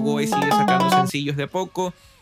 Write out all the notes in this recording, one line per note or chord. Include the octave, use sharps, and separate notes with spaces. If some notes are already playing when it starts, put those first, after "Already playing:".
Already playing: A3
F#3 G#4
A4
A3 G#4
G#3
F#3 F#4
E4
F#4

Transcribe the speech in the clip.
Goe sigue sacando sencillos de poco,